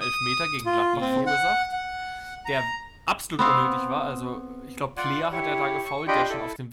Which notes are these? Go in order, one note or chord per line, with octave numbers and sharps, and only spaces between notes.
D#6
F4
C4
F#5
F#5
A#5
B3 C4 F5
F4 D5 F#5
E4 G4 C#5
C#6
D4 F4 G4 D#5 G5 B5
E4 A4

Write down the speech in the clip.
Elfmeter gegen Gladbach yep. verursacht, der absolut unnötig war. Also, ich glaube, Player hat er da gefault, der schon auf dem